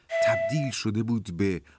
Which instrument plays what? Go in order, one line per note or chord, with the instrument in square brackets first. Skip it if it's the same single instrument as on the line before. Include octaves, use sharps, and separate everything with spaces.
[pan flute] E5